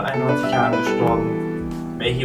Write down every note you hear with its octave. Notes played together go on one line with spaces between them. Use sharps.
B2 A4
D4 B4
G3 E5
G5
B2 E5
E4 B4
G3 A4
E3